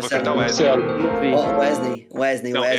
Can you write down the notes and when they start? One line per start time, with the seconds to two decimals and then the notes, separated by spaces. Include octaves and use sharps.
0.14 A#2 G3 C4 C5
0.35 A#4
0.57 E2 E3 A3 C4 G4 C5
0.68 A#4
0.79 A#4
0.89 C5
1.00 A3 C4 F4 A#4 F5
1.43 F3 A3 E4
1.72 C5